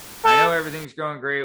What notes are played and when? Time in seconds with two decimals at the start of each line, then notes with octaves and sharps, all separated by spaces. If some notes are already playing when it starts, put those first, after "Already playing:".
0.24 A4